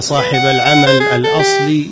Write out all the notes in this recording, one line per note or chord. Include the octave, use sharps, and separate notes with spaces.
B4
F#5
F#5
C5
G#4
A4
G4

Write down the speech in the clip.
صاحب العمل الأصلي